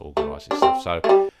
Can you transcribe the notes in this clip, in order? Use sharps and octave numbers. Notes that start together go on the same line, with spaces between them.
A3
D4
C4
A3
G3